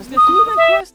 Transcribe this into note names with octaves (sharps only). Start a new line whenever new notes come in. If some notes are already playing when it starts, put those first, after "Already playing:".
D#6
E5